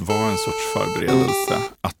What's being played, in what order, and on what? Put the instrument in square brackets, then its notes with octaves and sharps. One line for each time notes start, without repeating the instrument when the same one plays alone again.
[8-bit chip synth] A4
[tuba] C3 [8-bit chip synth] F#4
[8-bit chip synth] G4
G4